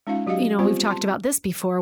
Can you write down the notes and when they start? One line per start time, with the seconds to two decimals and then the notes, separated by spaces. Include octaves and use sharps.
0.07 G#3 C#4 D#4 F4 F5
0.27 F#3 F#4 G4 D#5 F5
0.59 G3 B3 C4 F4 G4 C5
0.88 A5 C6